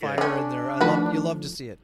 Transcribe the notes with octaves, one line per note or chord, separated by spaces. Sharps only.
D3 C#4 D4
D#3 F3 A3 F#4 B4